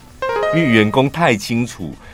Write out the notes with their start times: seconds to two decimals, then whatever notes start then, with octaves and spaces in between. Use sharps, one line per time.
0.22 C5
0.29 A#4
0.36 G#4
0.43 D#5